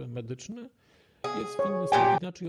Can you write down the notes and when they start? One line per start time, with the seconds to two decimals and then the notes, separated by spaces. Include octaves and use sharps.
1.24 G#4
1.59 C#5
1.92 A#2 G4 G5 G#5